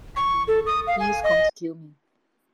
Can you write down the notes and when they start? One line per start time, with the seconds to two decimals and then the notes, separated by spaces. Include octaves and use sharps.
0.16 C#6
0.48 A4
0.66 D#6
0.87 F5
1.00 G#5
1.24 D#5